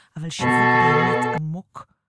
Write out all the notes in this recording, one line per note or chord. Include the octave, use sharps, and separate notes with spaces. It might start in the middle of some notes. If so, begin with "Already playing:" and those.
B2 A4